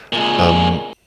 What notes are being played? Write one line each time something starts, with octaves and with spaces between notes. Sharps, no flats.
A#2 G#3